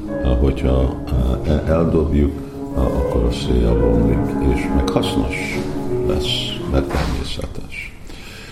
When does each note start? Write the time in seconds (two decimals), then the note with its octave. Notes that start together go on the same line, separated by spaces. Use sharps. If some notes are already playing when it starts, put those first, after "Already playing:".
Already playing: G#2
0.08 D2 C#5
0.26 E3
0.43 E3
0.60 C#3
0.79 D2
0.95 D2
1.13 C2
1.31 A#2
1.48 C2
1.66 C2 C#5
1.83 C2
2.00 A#2
2.18 C#3
2.36 C#3
2.54 C#3
2.71 C#2 C#5
2.82 C5
2.89 C#3
2.94 B4
3.05 C#2 C5
3.23 C#2
3.41 C#2
3.58 F3
3.67 A#4
3.76 C#2 B4
3.94 C#2
4.11 C#2
4.28 F#2
4.46 D3
4.64 F#2
4.81 F#2 A#4
4.99 F#2
5.16 F#2
5.33 C#2
5.51 F#3
5.68 C#2
5.86 B2 F#4
6.04 F#3
6.21 B2
6.38 G#2
6.55 F3
6.74 F3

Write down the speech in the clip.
hogyha eldobjuk, akkor a szél bomlik, és meg hasznos lesz, mert természetes.